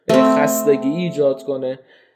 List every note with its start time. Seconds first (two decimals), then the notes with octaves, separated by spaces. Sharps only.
0.09 A3 C4